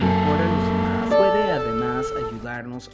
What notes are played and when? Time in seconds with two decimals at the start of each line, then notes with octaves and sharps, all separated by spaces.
0.01 F#2 A#3 A4
1.11 A4 D5